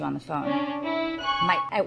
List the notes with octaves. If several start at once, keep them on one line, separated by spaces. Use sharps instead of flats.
C#4 D4
E4
G#5 C#6 F#6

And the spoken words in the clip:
you on the phone, my at